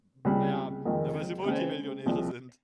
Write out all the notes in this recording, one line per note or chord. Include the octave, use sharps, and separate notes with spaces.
C#2 C3 G3
F2 D#3 G#3
C#3 G#3 C4
C2 C3 F3 G#3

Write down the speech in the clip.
naja. Ja, weil sie halt Multimillionäre halt, sind.